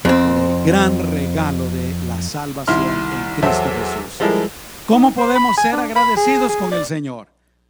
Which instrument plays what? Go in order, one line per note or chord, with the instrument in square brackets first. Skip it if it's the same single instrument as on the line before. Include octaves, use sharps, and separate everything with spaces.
[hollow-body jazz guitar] F2 C4
[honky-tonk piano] C2 D#3 E4 C6 F6
E2 F#3 A4 C5 E5
F3 G3 G#3 E4 A4 A#4
[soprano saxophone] D#4
C5
B5
G#5
D4
B5
G#4
G#4
D5